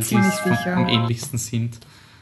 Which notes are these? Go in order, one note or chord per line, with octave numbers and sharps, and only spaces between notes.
G#5 D6 E6 G6 C7
D#5
F5 G#6
G6
F#4 C5 F5 A5 B5
C6 E6